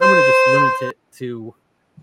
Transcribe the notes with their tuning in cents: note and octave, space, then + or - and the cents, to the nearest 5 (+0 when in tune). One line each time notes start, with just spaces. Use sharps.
C5 -5